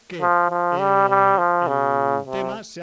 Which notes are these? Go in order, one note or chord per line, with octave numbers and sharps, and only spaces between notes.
F3
F3
G3
G3
F3
C#3
C3